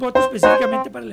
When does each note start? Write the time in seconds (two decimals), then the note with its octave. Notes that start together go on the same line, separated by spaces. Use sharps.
0.15 C4 C5
0.43 D#4 F#4 C5 C#5 G#5
0.72 C4